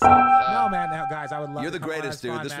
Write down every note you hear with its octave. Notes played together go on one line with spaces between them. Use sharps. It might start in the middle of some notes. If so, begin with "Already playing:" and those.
G5 E6